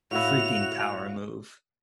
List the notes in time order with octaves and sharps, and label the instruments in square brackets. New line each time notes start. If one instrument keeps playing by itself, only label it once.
[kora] A2 E4 [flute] F#4 [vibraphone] F5 [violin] F7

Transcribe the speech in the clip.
freaking power move.